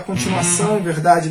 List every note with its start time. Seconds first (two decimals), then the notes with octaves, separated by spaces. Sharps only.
0.15 B2
0.24 F2
0.33 F3